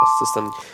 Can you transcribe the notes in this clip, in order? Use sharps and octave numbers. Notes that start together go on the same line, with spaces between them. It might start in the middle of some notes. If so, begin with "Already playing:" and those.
Already playing: A5 C6 D6